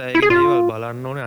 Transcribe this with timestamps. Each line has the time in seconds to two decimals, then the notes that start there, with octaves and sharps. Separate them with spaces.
0.15 E4
0.22 G#4
0.30 F4